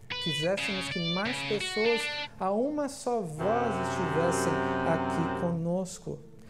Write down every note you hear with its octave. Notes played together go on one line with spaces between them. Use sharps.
B4
C#3
D5
C#3
F#4
D4
D4
F#2 C3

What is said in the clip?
quiséssemos que mais pessoas a uma só voz estivessem aqui conosco.